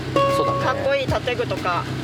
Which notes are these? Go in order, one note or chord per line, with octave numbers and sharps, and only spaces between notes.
C#5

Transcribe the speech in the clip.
そうだね。かっこいい建具とか